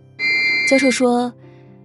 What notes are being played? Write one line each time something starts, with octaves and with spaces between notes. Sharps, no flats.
C7 D7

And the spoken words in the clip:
教授说